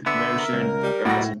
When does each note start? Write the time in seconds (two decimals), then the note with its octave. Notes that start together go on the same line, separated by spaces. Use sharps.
0.06 D3 B3 E5
0.36 A#4
0.53 C#2
0.83 G3
1.05 A2 F#3 G3 F#4 F#5 A#6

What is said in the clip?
the promotion rise in